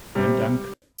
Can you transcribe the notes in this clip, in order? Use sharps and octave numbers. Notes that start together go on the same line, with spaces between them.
C3 G3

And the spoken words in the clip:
Vielen Dank.